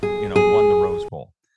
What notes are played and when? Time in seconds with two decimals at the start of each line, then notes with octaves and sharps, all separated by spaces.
0.03 G#4
0.36 G#4